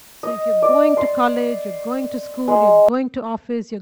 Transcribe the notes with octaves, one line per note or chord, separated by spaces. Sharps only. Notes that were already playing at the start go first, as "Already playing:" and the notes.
D#5
D5
C6
G#3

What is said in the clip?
So if you're going to college, you're going to school, you're going to office, you're